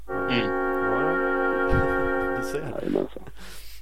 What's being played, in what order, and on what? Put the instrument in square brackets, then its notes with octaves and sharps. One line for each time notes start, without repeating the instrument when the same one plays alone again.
[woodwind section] A#3 C4 C#4 F#4 A#4 G5